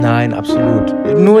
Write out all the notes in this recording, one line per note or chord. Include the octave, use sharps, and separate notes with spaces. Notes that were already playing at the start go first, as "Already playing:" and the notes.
Already playing: D4
D#4
C4
D4
C4
G#3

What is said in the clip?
Nein, absolut. Nur